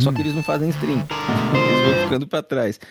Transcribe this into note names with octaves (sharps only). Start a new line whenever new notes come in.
A5
D2
D3 G#4 A#4
B2 G#3 A3
F4 C5
G2 E3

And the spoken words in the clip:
Só que eles não fazem stream, então eles vão ficando para trás.